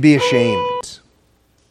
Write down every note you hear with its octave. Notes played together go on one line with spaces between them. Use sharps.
B4